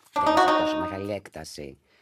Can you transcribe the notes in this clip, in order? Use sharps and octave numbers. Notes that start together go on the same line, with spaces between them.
D4
D#4
F#4
D#4